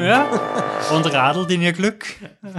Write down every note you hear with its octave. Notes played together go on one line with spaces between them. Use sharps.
G#1 B2 A4 D5 D6